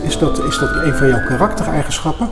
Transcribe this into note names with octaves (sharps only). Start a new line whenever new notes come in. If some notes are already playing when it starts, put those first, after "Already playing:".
Already playing: F#3 B3 D4
A2
C4 D6
G2 D#6
F6
A3 F#6
F#6
E3 F6
C4 G6
F#6
G2
G#6
A2 G6
A2
A3